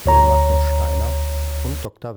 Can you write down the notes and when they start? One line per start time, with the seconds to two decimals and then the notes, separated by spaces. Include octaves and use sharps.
0.06 D2 C#5 A#5